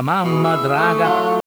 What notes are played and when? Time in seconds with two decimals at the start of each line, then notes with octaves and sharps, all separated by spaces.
0.24 B2 E3 G#4
0.44 E5
0.77 A3 C#6
1.04 F#3 A3 F4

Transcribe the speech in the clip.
mamma draga